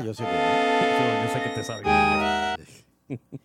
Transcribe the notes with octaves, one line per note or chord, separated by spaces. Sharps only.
B3 C#4 A4 D#5 F5 A5
A#6
D#2 G#3 G#4 G5 D#6
A#4 E5 F#5